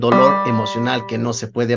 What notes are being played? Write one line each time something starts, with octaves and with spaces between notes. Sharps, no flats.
G3